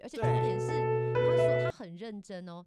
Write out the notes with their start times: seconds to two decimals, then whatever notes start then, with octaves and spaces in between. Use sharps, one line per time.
0.22 B2 A4
0.69 A4
1.15 B4
1.38 E5